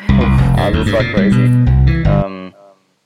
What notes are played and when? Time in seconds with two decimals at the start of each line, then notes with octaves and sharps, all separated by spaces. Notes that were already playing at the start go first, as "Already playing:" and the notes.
0.09 C2
0.21 C2
0.38 F1
0.57 G2
0.73 D2
0.86 G2
0.99 A#2
1.17 G3
1.32 B2
1.66 C2
1.87 E3
2.05 G1